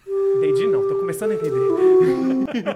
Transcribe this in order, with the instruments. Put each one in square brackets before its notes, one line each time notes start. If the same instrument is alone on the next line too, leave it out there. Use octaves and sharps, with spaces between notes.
[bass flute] G4
A4
A4
G4
E4
F#4
C4